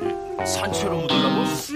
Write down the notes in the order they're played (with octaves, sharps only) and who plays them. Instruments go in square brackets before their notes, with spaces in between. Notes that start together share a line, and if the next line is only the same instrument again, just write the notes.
[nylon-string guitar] F4 G4
[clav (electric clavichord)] F#2 F#4 F#5
[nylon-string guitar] E3
[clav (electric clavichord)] C3 [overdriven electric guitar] D#3 [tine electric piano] G3 B3 C4 [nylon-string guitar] G4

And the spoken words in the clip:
산채로 묻으려고?